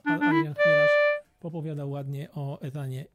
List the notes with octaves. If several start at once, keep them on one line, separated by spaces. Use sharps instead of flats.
D4
D4
E4
D5